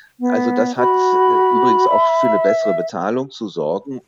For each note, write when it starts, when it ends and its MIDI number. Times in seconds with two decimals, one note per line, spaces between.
0.20 0.72 59
0.77 1.89 66
0.77 2.39 83
1.89 2.85 76